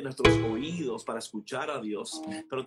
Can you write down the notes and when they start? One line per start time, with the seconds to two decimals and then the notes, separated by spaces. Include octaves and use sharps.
0.25 E3 E4 G#4 B4